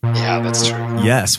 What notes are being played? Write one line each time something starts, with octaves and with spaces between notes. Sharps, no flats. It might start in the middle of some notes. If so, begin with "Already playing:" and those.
A#2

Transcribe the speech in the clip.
Yeah, that's true. Yes.